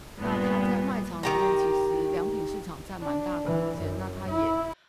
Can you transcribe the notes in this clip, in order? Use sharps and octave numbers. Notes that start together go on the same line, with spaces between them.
G2 A#2 B3
D#3 G4 A#5
D4
E3
F#2
E4